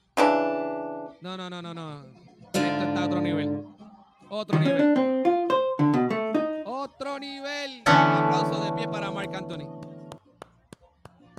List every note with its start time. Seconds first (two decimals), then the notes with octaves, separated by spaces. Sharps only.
0.17 C#3 E3 D4
2.54 G#2 D3 F4 D5
4.53 D#3
4.65 C#4
4.79 D4
4.96 C4
5.25 F4
5.50 C5
5.79 D3
5.94 B2
6.10 A3
6.34 D#4
7.86 D3 E3 A3 B3 C#4 E4